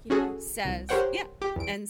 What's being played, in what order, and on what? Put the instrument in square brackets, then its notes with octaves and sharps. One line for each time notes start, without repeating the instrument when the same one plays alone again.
[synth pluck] C#4 F#4 G#4 A4
C2
G4 A#4 C5 C#5 F#5 G5
G4
E2 D7